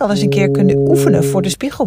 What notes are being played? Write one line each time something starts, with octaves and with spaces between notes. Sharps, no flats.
C#3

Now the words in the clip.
al eens een keer kunnen oefenen voor de spiegel